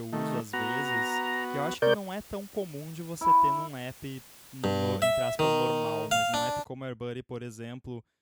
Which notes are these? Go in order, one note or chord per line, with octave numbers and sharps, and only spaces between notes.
D#3 A3
B3 F#4 A#5
C3 A#4 C#5 D5 G6
E4
G2
E5
D#3
F5
D4